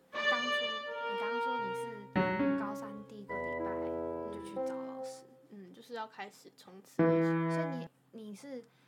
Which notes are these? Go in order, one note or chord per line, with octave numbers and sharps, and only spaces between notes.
D5
A#4
F#3
C#4
E2 B5
E4
C4
E3